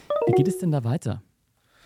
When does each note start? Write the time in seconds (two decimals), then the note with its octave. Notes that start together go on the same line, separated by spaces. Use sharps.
0.10 D5
0.16 D#5
0.22 A#4
0.27 F4
0.33 F#4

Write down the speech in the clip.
Wie geht es denn da weiter?